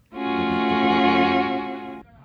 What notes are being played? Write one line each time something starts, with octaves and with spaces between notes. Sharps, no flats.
A3 C#4 F4 F#4 G#4